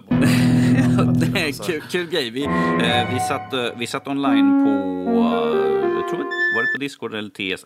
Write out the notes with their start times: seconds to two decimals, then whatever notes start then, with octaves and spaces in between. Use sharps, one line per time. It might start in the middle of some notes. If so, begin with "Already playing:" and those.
0.11 G#1 B2 E3 B3
2.43 E2 F3
2.89 G#2 F#5
4.26 C#4
5.06 A#3
5.32 A#4
5.53 G4
5.82 F4
6.31 A6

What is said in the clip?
bara. Det är en kul, kul grej. Vi, eh, vi, satt, eh, vi satt online på, eh, jag tror, var det på Discord eller TS?